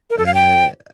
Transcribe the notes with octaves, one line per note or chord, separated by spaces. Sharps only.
A#4
A4
F5
G5